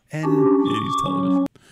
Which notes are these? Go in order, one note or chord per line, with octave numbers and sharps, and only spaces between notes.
C#4 D4 F#4 G4
C#6 D6
F#3 C#4